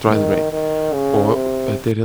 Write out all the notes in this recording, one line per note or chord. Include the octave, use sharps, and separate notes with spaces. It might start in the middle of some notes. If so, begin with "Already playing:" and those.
D#3
D#3
C#3
C3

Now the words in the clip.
Dry the Rain. Og þetta er